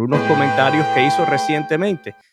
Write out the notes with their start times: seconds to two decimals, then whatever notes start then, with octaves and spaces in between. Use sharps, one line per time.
0.12 A2 G#3 B4 G5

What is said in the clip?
unos comentarios que hizo recientemente.